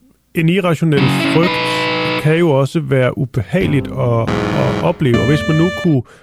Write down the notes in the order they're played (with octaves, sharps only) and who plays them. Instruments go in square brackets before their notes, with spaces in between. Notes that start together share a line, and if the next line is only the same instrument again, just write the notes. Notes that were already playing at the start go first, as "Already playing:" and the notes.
[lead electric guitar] C#3 F#3
C#4 E4
D#4 B4
[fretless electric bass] G1 G2 C3
[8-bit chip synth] B1 E2 G#2
[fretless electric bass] E2 G2 A3 [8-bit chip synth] D5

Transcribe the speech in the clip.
en irrationel frygt kan jo også være ubehageligt at, at opleve. Og hvis man nu kunne